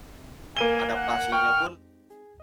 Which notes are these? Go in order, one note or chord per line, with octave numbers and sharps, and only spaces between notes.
A#3 G#5 D#7 G7
F#5
G5 C#6 F6